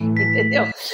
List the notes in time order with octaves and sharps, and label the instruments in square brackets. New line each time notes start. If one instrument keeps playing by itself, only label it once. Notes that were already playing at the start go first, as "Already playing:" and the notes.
Already playing: [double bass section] A2 E3 A3
[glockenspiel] B6